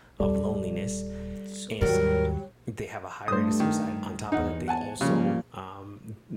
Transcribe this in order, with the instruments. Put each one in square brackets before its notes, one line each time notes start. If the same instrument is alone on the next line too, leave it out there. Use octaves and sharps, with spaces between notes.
[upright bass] D#1 [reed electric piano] G3 A4 D5
[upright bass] D#2 G#2 [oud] F#3 G3 [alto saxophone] A#4
[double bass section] G2 G3 A3 [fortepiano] C5 D#6
[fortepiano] D#3
[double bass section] E2 [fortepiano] D#4 F#5
[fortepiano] F#5 G#5 A5
[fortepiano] C#3 [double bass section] F3 G3 A#3